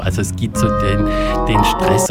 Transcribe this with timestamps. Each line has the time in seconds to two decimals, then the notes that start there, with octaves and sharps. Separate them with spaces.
0.02 F#2 E3
0.55 F1 G#3 C5 D#5
0.99 D#4 D#5
1.26 E3 F#4
1.55 A#3 A4 A#5
1.76 F#3 G3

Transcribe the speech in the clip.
Also es gibt so den, den Stress.